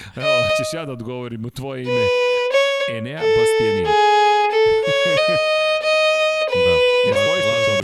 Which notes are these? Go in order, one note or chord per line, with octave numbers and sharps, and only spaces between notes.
D#5
B4
C#5
A4
G#4
A4
C#5
D#5
D#5
B4
C#5